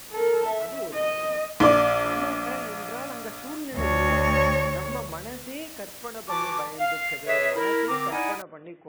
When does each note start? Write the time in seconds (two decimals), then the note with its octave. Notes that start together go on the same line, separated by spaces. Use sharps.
0.12 A4 A#4
0.47 E5
0.94 D#5
1.60 A#1 D5
3.75 D2 C#5
6.29 E3 F#4 A5 D6
6.79 F5
7.27 G#4 B4 C#5 D#5 E5
7.56 E4 A#4
7.88 D3 C4 A#4 A#5 D6
8.11 D#4 E4 D5 D#5 F#5 G#5